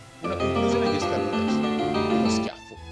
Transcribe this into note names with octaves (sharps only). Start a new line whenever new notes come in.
F2 D5
C3 D#5
A#3 D5
G3 A#4
G2 G4
F3 D4
G2
A3 D4
D2 C4
D3 D4
D2 F4
G3 D#4
A2 F4
G3 A4